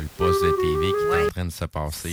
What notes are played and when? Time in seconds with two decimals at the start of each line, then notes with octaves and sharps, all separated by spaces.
0.20 G4
0.39 G4
0.57 F#4
0.75 G4
0.94 G#4